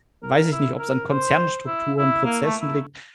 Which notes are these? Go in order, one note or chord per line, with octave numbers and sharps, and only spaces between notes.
A#4
E4
A#4
C5
E4
E4
A#3
A3
E4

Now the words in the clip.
weiß ich nicht, ob es an Konzernstrukturen, Prozessen liegt.